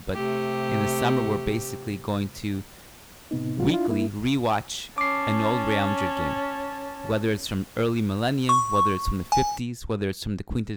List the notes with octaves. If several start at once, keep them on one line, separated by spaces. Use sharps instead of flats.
C3 A3 G4
A2 C3 B3 D#4
C3 D#3 F#3 G#3 F4 F#4
D4 E4 F4
A#3 E4
C#4 A5 D6 C7
C#6
G#5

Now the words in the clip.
But in the summer, we're basically going to weekly rewatch an old Real Madrid game, whether it's from early millennium, whether it's from the 50s, whether it's from the Quinta